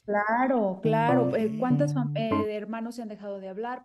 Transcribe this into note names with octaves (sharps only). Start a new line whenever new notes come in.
D#3
C3 C4 F4 D5
A3
D3
G2 G#3 C#4 D#4 A4 C6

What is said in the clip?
Claro, claro. eh, Sí. ¿Cuántas fam- eh, de hermanos se han dejado de hablar?